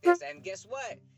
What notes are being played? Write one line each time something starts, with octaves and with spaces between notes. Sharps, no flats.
F4